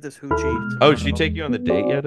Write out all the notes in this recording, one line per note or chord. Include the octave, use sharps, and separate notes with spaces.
D#2 E4 A4 B5 F6
B2 G#3 F6
E2 G#3
B3
C4 F#4 G#4 C5 D5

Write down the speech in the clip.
this hoochie. Oh, Tomorrow, did she take you on the date yet